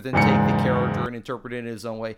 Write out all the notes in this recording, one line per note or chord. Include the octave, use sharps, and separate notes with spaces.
F#1 E2 G#2 C#7